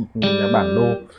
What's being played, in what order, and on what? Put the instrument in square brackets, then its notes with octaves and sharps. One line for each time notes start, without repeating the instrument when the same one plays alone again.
[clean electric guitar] G3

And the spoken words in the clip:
uh, bảng đô